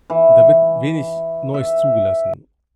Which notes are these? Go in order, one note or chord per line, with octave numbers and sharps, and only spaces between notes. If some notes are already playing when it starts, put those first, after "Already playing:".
E3
E5